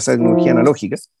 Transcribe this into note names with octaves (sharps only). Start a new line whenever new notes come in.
F3 E4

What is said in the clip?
sea, tecnología analógica.